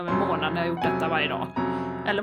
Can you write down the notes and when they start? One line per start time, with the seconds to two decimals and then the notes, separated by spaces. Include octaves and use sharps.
0.08 F2 C3 F#3 C#4 C6
0.77 F#5
0.82 F2 C3 F#3 C#4 G#5
1.56 F2 C3 F#3 C#4 A#5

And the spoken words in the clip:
om en månad när jag har gjort detta varje dag. Eller